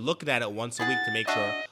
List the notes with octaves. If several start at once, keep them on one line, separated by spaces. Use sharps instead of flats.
E4 G#4 F#5 A6
D4 F#4 D#5 E5